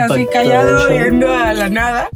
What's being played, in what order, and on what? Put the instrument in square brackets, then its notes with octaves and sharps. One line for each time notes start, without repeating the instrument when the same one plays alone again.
[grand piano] B4
D5
B4
D5
F#4
F#4
E4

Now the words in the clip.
así callado viendo a la nada.